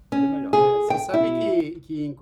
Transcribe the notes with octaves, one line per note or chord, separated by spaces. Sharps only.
C#4
G#4
G5
E4